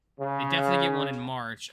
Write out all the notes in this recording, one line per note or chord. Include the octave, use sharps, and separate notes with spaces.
C#3